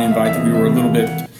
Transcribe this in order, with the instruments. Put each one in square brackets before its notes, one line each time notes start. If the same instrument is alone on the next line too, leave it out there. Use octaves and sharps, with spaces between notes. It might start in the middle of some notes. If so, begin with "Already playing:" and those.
Already playing: [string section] C3 E3 G#3 [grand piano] F5
[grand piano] E5
E5
D#5
E5
F5
F#5